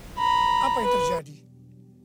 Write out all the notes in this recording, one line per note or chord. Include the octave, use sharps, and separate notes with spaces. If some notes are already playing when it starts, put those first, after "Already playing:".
A#5 B5
B4